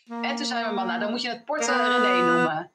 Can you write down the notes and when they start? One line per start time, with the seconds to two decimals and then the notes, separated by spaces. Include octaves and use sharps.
0.09 A#3
1.60 A#3
1.68 B3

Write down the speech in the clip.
En toen zei mijn man, nou dan moet je het Porte René noemen.